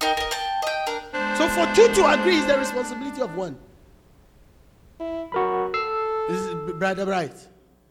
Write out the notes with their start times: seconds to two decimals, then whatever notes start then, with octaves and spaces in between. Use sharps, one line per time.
0.01 D#4 A#4 G5
0.17 A#4 D#5
0.31 G5 A5
0.62 D#5 G5
0.86 D4 A#4
1.14 G#3 B3 D4 C5
5.00 E4
5.32 F#3 F#4 A#4 B5
5.74 A4 E6 C7